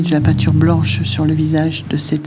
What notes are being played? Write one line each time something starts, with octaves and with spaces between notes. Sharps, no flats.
G2 B2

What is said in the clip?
de la peinture blanche sur le visage de cette